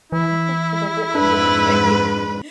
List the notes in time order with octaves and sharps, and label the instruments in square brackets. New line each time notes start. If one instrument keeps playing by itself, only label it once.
[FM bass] E3 [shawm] E4
[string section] F2 G#2 [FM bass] D4 [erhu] B4